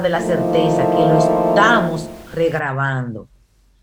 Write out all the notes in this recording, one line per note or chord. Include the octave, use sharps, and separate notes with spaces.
D#3 F3 A3 A#3 E4 F4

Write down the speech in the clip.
de la Certeza, que lo estamos regrabando.